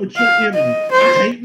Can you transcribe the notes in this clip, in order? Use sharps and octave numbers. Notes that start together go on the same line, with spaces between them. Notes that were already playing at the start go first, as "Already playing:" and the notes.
F5
D#5
C5